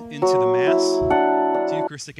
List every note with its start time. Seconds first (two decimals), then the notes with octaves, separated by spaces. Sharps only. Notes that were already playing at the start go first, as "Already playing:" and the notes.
Already playing: A#3
0.22 F#3
0.67 E4
1.10 D4 F#5
1.54 D4